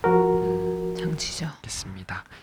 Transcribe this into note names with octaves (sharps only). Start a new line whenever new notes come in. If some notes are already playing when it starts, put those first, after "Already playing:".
F3 F#4 A#4